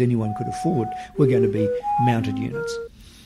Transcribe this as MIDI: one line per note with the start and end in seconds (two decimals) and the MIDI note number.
0.22 1.03 78
1.15 1.45 67
1.55 1.78 71
1.82 2.10 80
2.17 2.45 60
2.51 2.80 70